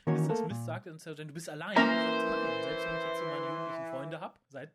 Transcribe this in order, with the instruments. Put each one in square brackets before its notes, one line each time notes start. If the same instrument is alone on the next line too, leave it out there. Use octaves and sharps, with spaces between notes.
[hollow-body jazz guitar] D#3 E3 A#3 C#4 F#4 C#5
A3 A#3 A4
A#2
[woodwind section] E3 [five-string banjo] A#3 C#4 E5 [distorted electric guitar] C5 [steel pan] A#5